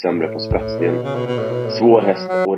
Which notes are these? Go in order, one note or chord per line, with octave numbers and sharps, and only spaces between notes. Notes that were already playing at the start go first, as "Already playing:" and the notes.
A2
A2
B2
C#3
B2
B2
A2
B2
A2
B2
F#3
F#3
F#3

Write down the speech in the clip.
sämre på spets. Det är en svår häst att